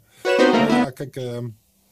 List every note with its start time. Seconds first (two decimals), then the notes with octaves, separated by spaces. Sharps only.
0.25 F#4 B4 C#5 E7
0.39 B3 C4 D#4 F#4 B4 C5
0.53 A3 A#3 A#4
0.69 B3 E4